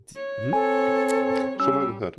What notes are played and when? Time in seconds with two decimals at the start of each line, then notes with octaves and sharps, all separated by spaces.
0.16 C#5
0.53 C4 A4 G#5
1.60 G3 C#4 E6